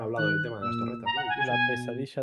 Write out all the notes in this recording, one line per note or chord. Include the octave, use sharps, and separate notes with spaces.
D#3 F#6
A#2 E6
A#5
F#5
G#5
G#5
B2 G#5